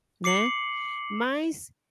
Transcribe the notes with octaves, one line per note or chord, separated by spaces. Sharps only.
D6 C7 C#7 F#7